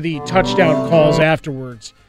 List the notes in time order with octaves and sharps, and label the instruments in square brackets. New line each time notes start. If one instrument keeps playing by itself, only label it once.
[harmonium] D3
[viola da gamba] B2 [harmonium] F#3
[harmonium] G3
[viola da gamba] C3 [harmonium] A3
[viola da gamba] E3 [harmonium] A3
[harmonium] G3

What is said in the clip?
the touchdown calls afterwards